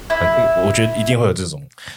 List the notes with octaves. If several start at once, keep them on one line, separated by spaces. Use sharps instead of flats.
E4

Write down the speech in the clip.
很，我觉得一定会有这种。